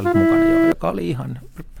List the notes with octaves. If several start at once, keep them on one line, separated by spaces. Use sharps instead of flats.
F4
E4